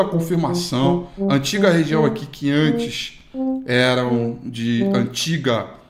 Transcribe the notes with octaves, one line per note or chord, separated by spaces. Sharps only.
E3
F3
F3
G3
G3
A3
A#3
C4
A#3
G3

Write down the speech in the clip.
a confirmação, antiga região aqui que antes eram de antiga